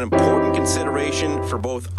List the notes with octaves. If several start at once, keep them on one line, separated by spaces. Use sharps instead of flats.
E3 C4 D#4 E4 G4 C#5